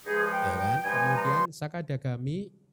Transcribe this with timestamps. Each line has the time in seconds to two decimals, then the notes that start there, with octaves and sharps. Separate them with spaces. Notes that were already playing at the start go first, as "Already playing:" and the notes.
0.05 G2 F3 G#3 D#4 G#4
0.31 G5
0.57 G5
0.83 G2 F3 G#3 D#4 G#5
1.15 A#5
1.23 C6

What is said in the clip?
Ya kan? Kemudian sakadagami